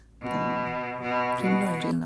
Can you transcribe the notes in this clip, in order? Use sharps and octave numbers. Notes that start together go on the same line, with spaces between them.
B2
B2
B2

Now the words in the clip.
Uh, prin noi. Prin da.